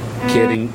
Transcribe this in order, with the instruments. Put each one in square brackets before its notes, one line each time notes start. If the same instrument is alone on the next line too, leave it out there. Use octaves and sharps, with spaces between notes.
[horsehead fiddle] B3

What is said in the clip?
querem